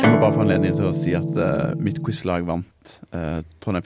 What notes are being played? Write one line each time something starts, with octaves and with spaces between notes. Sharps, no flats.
D3 E3 A3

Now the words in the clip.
Jeg må bare få anledning til å si at uh, mitt quizlag vant uh, Trondheim